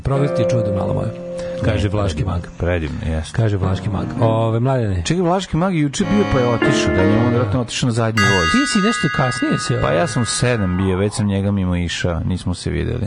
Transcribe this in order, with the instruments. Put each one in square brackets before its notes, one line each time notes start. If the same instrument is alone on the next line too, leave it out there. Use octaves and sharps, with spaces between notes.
[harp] C3 F3 F4 D5 E5 D6
[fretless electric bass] C3 F3 G3
F#2
B1 A#2 D#3
A#1 D3 C4
[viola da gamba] G#2 C#4
[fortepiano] D#3 A3 [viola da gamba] G#3 [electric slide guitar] F4 D#5
[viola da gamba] C#3 C#4 [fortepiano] D#4 A#4
[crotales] D#6 F#6 G#6 B6 C7 F7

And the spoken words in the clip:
Progres ti je čudo, malo moje. Kaže Vlaški mag. Predivno, jeste. Kaže Vlaški mag. Ove, mladene. Čekaj, Vlaški mag juče bio pa je otišao, da njemu on vjerojatno otišao na zadnji voz. Ti si nešto kasnije se... Pa ja sam u sedam bio, već sam njega mimo išao, nismo se videli.